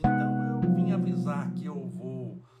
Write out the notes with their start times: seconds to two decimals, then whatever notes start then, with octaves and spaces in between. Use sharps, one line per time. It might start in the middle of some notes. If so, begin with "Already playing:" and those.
0.04 C3 G#3 B3 D#4 F#5
0.62 F3 F#3 F4